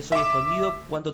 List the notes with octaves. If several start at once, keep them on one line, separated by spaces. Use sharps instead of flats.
E5 D6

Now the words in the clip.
es hoy escondido, ¿cuánto